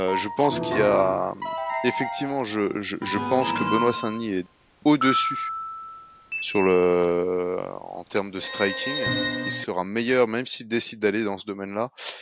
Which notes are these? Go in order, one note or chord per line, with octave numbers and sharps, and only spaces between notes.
A#5
F2 A#2 E3 F3
F2 C#3 F3 F4 F#4 A#6
E5 B5
G5
A#5 C7
F5 G5
G4 B5
G3 B3 G#4
E3 E4 A#5 E7
D#3 A#3 B4 C6 F6 E7
C6
E6
E7
C5 A#6
B2 B3 D4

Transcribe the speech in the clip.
Euh, je pense qu'il y a effectivement, je, je, pense que Benoît Saint-Denis est au-dessus sur le, en termes de striking. Il sera meilleur même s'il décide d'aller dans ce domaine-là,